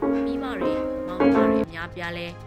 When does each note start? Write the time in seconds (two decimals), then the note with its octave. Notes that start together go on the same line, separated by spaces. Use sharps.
0.02 A#3 C#4
0.61 C4 D#4
1.20 A#3 C#4
1.35 A3 C4